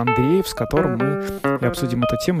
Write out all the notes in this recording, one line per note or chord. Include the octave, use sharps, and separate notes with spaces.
A4
D#5
F#3
G3
C#3
F3
F3
D#5